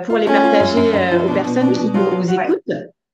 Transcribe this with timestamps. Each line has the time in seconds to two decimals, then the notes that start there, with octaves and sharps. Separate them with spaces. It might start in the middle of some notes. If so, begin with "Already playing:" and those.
0.10 F4
0.27 A3 C#4
0.44 F4
0.60 F#2
0.77 F#2
0.93 F#2
1.11 F3
1.28 B2 D4
1.45 B2
1.61 B2 D4
1.77 B2
1.94 F#3 F4
2.11 F#3
2.28 F#4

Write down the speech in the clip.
pour les partager aux personnes qui nous écoutent.